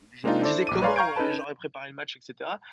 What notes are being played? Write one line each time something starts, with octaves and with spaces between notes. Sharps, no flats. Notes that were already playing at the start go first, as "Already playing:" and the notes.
G#3 A#3 C4 D4 D#4 F4
D4 E4 A4 C5 D5
A#1 D6 D#7
B4 C#5 D5 F5 A#5 C6
F5 A#5 C#6 G6 G#6 D7
C#4 D#4 A4 B4 A5